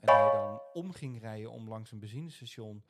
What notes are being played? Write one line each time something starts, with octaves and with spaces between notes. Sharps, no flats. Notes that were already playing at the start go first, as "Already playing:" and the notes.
C#5 D#5 F5 G#5 B5 C#6